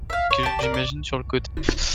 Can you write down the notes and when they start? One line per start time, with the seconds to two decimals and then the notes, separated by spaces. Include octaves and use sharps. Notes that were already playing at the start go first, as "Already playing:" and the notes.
0.10 E5 F5
0.31 C#5
0.43 G4 A5
0.59 A#4 D5
0.74 D5